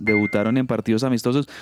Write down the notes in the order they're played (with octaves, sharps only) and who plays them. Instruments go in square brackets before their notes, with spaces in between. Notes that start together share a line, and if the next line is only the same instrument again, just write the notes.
[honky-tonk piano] C7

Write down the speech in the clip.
Debutaron en partidos amistosos.